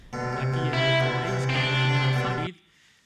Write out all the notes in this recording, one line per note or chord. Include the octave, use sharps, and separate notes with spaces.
B2 D3
C3
B2
C3 E4
B2 D3
C3 E3
C4
C3 D4
C3
D3
C3
B2 D3